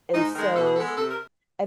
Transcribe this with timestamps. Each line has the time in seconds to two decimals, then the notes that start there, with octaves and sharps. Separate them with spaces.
0.13 G#2 D#4
0.35 D#3 G#3
0.55 B2 A4
0.65 G#4
0.76 G#3 B3 A4
0.86 A4
0.96 C3 A4
1.11 A#4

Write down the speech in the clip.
and so i